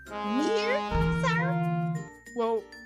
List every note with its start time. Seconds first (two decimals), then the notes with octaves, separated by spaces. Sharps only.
0.12 G#3
0.91 D3 E3 A#4
1.38 F4